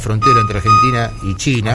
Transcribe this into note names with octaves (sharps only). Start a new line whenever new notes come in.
D#6
D#6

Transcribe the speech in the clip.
frontera entre Argentina y China.